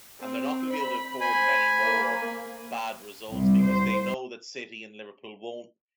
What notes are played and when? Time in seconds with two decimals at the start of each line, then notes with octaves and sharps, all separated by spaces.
0.20 C4
0.73 B5
1.21 C5 G#5 B5
1.81 A#3
3.32 C2
3.63 C5